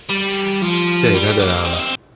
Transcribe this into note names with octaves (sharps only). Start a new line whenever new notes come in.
G3
F3
G3
A#3
C4
D#4
C4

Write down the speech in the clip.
对他的